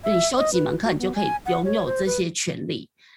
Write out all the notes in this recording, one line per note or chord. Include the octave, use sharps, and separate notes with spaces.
E5
D#5
B4
F#4
B3
G#5
F#5
C#5
C5
B4